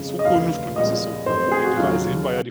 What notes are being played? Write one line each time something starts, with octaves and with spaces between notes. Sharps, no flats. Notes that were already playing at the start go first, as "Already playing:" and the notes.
Already playing: F2 C#3 G#3
D#5
F1 D#2 C#3 F5
C2 A#2 F3 G#3 D#5
F1 F2 C3 C5
G#4
F#4
D#2 C#3 F#3 F4